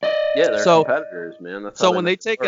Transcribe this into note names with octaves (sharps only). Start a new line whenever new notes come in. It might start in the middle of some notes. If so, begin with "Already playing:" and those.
D5 D#5